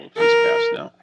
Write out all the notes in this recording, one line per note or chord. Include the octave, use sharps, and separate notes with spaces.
A#4